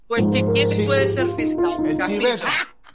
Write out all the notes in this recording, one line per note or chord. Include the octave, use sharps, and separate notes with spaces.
G#2 F3 G#3 C5
C5
A#4
G#4
G4
F4
D#4
F4
D#4
D4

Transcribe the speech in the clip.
pues si quieres Sí. puede ser fiscal. El chiveta.